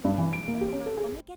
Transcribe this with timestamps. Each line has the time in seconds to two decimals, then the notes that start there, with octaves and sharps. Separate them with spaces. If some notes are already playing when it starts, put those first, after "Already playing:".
0.04 G2
0.18 E3
0.33 D7
0.48 A#3
0.61 G4
0.73 C#4
0.86 A4
0.97 G#4